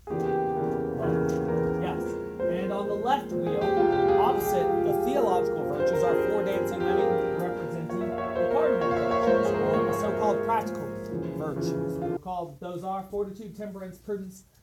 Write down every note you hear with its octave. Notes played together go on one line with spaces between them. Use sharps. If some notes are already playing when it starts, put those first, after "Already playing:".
G#4
E2 C#3 E3 A#3 G4
G4
E2 C#3 E3 A#3
E2 C#3 E3 A#3
E2 C#3 E3 A#3 A#4
A#2 F3 G#3 C4
A#2 F3 G#3 C4 C5
A#2 F3 G#3 C4
A#2 F3 G#3 C4
G#4
G4
C2 C3 F3 G#3 F4
G4
G#4
C2 C3 F3 G#3 G#4
G4
G#4
C2 C3 F3 G#3 F4
F4
G4
G#4
C2 C3 F3 G#3 A#4
G#4
A#4
G2 F3 C4
C5
A#4
G2 F3 C4 G#4
G2 F3 C4
F4
G4
G#4
G2 F3 C4 A#4
A#2 F3 A#3
A#2 F3 A#3 C#5
E5
F5
C#5
E5
A#2 F3 A#3 C5
A#4
C5
A#2 F3 A#3 C#5
F5
E5
C#5
A#4
G#2 F3 A#3 C5
G#4
A#4
C5
G#2 F3 A#3 C#5
C#5
E5
A#4
G#2 F3 A#3 G#4
G#2 F3 A#3
F2 C#3 E3
F2 C#3 E3
F4